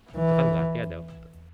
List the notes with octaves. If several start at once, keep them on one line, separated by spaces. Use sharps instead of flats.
E3